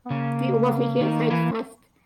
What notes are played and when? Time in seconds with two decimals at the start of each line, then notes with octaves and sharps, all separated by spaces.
0.06 B3
0.10 C#3 A#3 C#4
1.01 D#3 D#4
1.31 E3 E4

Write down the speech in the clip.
die Oberfläche ist halt fast